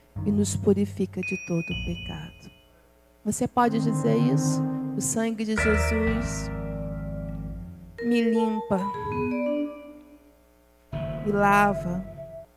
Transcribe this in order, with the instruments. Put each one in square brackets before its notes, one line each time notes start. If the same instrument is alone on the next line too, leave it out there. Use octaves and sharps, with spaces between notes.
[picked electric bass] G2 D#3
[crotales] D#7
[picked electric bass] F1 A#1 [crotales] F#7
[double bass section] D3 D#3 C4
[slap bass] D#2 F3 [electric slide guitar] A#4 D5 E5
[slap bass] G#1 F2
[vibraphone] A#4
A5
B5
G#4
B3
D5
D4
[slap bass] F#1 D#3 F3 [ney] E5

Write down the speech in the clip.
e nos purifica de todo pecado. Você pode dizer isso? O sangue de Jesus me limpa, me lava